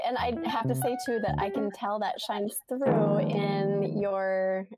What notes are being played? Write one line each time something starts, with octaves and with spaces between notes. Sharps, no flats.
E2
E4
A5
C3
F#5
G#6
D2
G4
C#4
D#3 F3 G#3 A#3